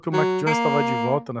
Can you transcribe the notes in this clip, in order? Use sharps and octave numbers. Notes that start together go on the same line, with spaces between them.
F#3
A#3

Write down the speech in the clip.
que o Mac Jones estava de volta na